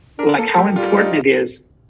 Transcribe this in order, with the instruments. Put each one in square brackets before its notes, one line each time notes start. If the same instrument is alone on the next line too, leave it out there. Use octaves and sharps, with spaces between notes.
[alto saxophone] D4 [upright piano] A#4
[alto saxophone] A#3 [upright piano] A4
[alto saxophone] A3 [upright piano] G4
[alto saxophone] G3 [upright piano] F4
[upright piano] D4
D#4